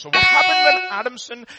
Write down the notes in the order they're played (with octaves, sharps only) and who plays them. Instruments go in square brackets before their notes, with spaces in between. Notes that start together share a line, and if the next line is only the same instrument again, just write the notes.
[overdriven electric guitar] F#4